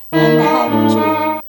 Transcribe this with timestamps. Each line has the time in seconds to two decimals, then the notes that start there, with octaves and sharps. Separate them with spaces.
0.13 D#3 E4
0.42 D#4
0.70 A2 D4
0.98 D#4